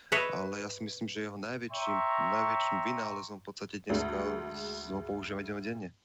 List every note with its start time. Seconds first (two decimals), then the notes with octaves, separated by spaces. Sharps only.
0.12 B4 C#5 D#5 E5
1.71 C#5 E5 G5 A#5 C6 C#6
3.90 D2 G#3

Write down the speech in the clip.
ale ja si myslím, že jeho najväčším, najväčším vynálezom v podstate dneska ho používame denne.